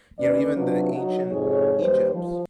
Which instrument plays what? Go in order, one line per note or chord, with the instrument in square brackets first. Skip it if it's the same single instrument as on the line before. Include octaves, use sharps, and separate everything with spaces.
[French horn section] D#2 C#4 B4 D5
C3 F#3 D4 F4 F#4 B4
F#3 D#4
F2 G#2 C3 G#4 C#5
D#2 G3 G4 B4 C5
F3